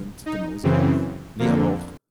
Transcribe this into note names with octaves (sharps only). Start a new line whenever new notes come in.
D#4
F#2 C#3 E3 C4
F2 D3 A#3